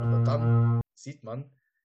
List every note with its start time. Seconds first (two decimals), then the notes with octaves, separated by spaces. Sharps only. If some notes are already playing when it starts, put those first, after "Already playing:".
Already playing: A#2
0.37 A#2